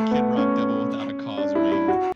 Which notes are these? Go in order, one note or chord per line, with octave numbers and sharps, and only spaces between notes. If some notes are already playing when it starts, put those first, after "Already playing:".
Already playing: A3
B3
C#4
D4
E4
E4
F#4